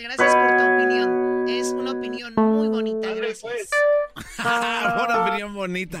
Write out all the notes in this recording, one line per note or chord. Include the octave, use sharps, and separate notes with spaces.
B2 B4 C#5
A3
D5
A#3
F5
A4